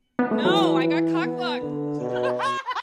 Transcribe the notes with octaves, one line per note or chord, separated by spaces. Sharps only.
B3
A3
E3 F#3
E3
B3
D3
B2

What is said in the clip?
No, I got cock cockblocked.